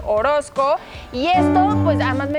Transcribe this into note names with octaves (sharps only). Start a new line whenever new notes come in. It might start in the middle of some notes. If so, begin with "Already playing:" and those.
F#2 D4
G2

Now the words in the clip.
Orozco y esto, pues además me